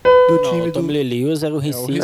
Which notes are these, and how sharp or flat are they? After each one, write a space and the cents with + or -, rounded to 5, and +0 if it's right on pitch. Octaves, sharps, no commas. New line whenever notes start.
B4 +25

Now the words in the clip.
do Não, time o do. Tommy Lee Lewis era o receiver.